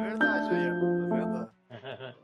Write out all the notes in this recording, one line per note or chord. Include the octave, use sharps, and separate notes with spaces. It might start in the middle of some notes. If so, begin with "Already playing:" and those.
Already playing: A3
D4 G6
F3
F3
A3